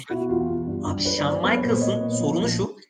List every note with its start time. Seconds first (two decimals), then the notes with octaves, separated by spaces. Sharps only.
0.10 B2 E4 F#4
0.21 F#4
0.29 E2 F4 G4
0.48 E2
0.67 G2
0.86 G2
1.05 G2 B4 C#5
1.18 C5 D5
1.24 F#3
1.31 C5 D5
1.43 B3 B4 C#5
1.57 C#5
1.62 A#2 A#4 C5
1.81 A#2 C#5 D#5
2.00 B3
2.20 F3
2.39 A#1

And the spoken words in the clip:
şey. Abi Shawn Michaels'ın sorunu şu.